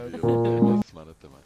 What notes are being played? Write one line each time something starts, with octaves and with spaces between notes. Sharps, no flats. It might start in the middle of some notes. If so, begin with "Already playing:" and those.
A#2
G#3